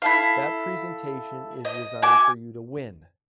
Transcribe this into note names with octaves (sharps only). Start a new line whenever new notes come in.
E4 A4 F5
D#5
F#4 G#5 D6